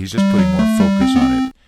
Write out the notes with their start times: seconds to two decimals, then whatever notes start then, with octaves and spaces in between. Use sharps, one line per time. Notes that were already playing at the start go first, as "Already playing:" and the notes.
0.18 G3
0.38 F#3
0.59 A3
0.80 G3
1.01 C4
1.16 B3
1.22 C4